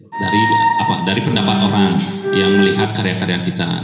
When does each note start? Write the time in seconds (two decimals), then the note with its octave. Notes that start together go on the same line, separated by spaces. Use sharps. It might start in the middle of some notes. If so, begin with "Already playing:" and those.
0.16 A#5
1.26 G3
2.24 G4